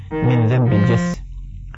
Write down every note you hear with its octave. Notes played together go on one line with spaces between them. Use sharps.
D#3
F3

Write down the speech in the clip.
من ذنب الجس.